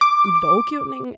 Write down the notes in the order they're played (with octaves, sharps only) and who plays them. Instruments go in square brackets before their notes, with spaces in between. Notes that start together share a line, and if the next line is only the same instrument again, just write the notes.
[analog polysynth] D6